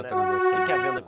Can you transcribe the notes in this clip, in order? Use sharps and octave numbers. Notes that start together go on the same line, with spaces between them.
F#4